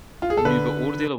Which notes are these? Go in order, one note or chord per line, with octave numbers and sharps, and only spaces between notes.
F4
G#4
A4
D3 B4